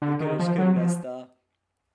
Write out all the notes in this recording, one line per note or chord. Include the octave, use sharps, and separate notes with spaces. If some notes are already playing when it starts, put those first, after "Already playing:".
D3
D#3
F3
F#3
F3